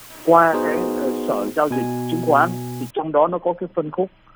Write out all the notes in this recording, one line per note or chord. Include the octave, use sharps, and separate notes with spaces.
B3 D#4 F#4 G#4 C5
B2 G#5